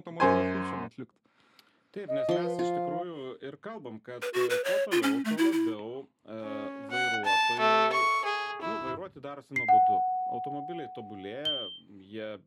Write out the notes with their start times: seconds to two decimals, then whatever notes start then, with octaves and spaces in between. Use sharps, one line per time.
0.20 F#2 C5 G#5
2.08 D#5
2.29 F3 C6
2.43 B4
2.59 F4 F5
4.22 B4
4.34 F#4
4.50 B4
4.64 C#5
4.92 F4
5.03 C#4
5.25 A3
5.38 E4
5.52 E4
6.42 C#4
6.90 F#5
7.25 A5
7.59 A3
7.92 C#6
8.25 G#4
8.61 E4
9.56 C7
9.69 F#5
11.45 G7